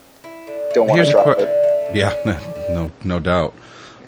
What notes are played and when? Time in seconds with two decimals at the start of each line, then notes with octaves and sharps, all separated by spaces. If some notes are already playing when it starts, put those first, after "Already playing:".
0.24 E4
0.47 D3
0.71 A3
0.94 D3
1.17 E4
1.39 D3
1.63 A3
1.86 D3
2.10 C#4
2.32 D3
2.55 G3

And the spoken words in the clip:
Don't want Here's to drop it. Yeah, no, no doubt.